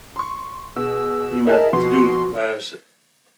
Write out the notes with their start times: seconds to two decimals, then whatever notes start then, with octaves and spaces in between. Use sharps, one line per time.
0.16 C6 C#6
0.76 B2 G#4 E6
1.47 E4 G#4 A#4 D#5 A5
1.73 F2 B2 B3 F#4 C6